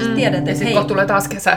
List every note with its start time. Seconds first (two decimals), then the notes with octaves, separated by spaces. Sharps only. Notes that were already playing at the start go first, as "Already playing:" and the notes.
Already playing: C3
0.17 D3